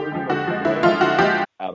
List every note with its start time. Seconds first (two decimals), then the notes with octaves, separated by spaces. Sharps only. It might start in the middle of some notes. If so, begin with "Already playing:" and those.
Already playing: D3 G4
0.12 F3 G#3
0.30 D3 F#4
0.47 F3 G#3
0.65 D3 E4
0.83 F3 G#3 F4
1.01 D3 F#4
1.19 F3 G#3 G4